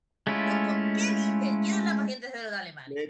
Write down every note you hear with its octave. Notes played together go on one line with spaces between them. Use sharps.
G#3 A3 C#4 E4 F4